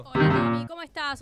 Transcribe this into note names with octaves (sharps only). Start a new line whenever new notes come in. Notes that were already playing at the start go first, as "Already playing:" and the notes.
C3
D#3
G2
C3
A#2